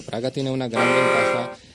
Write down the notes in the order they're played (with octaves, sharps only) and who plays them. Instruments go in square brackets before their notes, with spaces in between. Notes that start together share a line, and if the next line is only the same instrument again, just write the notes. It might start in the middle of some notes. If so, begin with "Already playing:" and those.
[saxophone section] C3 F3 G3 G#3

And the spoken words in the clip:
Praga tiene una gran ventaja